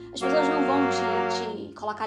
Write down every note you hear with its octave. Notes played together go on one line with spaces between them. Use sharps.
F#3 A#3